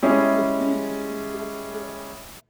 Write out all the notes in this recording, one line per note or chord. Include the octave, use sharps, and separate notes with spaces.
G3 G#3 C#4 E4 G#4